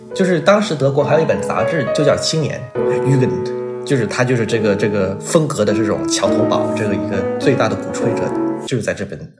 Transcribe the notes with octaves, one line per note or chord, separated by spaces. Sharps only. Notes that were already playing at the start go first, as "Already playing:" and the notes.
Already playing: B2 A3
B4
C#3 G#3 A4
B4
C#5
D#5
B2 A3 B4
D#3 A3 G#4
E4
E4
A2 F#3 A3 D#4
D#4
D#4
B3
C#4
C#4
B3
C#3 F#3 A3 C#4
E4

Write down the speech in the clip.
就是当时德国还有一本杂志，就叫《青年》，Jugend，就是他就是这个这个风格的这种桥头堡，这个一个最大的鼓吹者。就是在这本